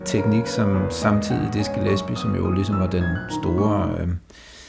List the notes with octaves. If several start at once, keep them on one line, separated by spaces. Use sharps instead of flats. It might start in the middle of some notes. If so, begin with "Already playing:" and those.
Already playing: D#2 F#3 A#4
C#3 A#4
A#3 B4
E2 B4
G#3 D#5
B2 F#5
C#4 G#5
F#2 C#6
B3 D#6
E3 D#6
F#2 E6
A#1 G#6
F#6
D#3 A#5
B5
G#2 C#6